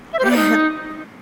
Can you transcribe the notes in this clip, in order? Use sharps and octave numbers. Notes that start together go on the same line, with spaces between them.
E5
C5
G4
D5
D#4